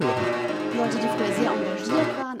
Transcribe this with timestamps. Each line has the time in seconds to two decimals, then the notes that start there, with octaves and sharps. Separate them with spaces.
0.01 B2
0.17 A#2
0.33 A#2
0.48 G#2
0.60 G#2
0.71 B2
0.84 C#3
0.95 B2
1.12 G#2
1.18 A#2
1.36 F#2
1.42 G#2
1.89 B2
1.97 A#2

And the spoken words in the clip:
hören. Leute, die früher sehr engagiert waren,